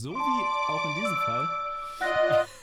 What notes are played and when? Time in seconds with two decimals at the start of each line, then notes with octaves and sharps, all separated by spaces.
0.15 D5 A5 C6 D6
1.05 E6
2.01 F4 D5 D#5 F#5 F#6 A#6